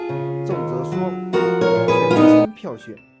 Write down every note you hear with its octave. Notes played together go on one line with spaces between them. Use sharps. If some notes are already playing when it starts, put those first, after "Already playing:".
Already playing: F4 G#4
C#3
D#2
F#3
F3 F#4 A#4
A#4 C#5
A#2
G#4 B4
F4
A#2 B3 D#4